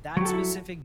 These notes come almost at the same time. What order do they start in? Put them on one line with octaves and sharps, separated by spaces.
F#3 G4 A4 F#4 E4